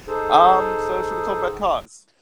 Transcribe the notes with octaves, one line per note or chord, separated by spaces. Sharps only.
D#4 G#4 A4 C5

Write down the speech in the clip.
Um. So should we talk about cars?